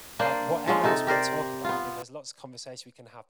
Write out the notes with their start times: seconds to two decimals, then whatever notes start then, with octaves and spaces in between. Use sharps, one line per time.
0.19 A#3 D4 C5 D5
0.68 F3 G#3 C#4
0.84 C3 D#4 A4
1.07 G4 A#4 C5 D5
1.64 B3 F4